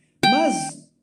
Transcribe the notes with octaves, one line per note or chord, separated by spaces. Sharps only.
G5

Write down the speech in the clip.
Mas